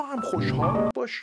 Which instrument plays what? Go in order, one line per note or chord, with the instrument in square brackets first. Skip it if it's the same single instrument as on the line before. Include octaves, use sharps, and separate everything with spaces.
[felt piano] E6
G2 A#2 C#3 G3
F#1 C2
G#5 A5 C#6 D6
G#3 A#3 G4 G#4 D5 D#5